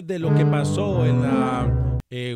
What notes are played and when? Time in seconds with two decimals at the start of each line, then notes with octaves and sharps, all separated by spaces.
0.23 D3 G#3
0.59 G2
0.90 E2 B2
1.24 A3 C4
1.56 C#2 B2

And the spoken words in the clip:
de lo que pasó en la eh,